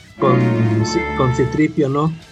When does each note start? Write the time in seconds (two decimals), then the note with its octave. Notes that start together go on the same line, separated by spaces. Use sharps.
0.20 F#3 G#3 A3 C#4 D#4 F4
0.77 D2 A4